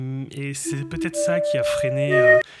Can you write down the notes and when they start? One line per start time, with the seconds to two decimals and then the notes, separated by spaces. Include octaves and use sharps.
0.65 E4
1.14 D5
2.07 F#4 D#5